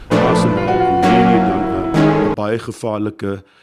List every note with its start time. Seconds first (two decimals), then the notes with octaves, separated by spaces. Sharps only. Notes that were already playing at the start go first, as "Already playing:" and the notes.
0.10 A#2 F3 A3 D4 B4
0.57 F4
0.68 F#4
0.80 F4
1.03 F#3 A#3 C#4 F#4
1.34 E4
1.64 E4
1.84 E4
1.94 D#3 G#3 C#4 D#4
2.08 A4
2.16 G#4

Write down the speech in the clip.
asemhaal en hierdie dan 'n 'n baie gevaarlike